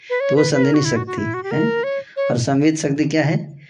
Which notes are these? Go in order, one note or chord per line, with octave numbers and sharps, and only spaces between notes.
B4
C#5
B4
B4
A#4
F#4
E4
F#4
F#4
E4
F#4
G4
A#4
C#5
C#5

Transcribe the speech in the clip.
तो वो संधिनी शक्ति है? और संवेद शक्ति क्या है?